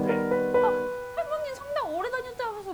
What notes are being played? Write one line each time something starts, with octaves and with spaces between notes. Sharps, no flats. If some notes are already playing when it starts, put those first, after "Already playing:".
Already playing: D#3 G3 B3
A#4
B4
B4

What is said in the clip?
돼. 아, 할머니 성당 오래 다녔다면서